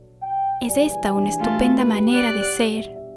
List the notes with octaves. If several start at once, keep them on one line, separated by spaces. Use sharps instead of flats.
G5
F#1 E3 G#5
A3 F4 A5
B4
G4 D5 F#6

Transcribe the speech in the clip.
es esta una estupenda manera de ser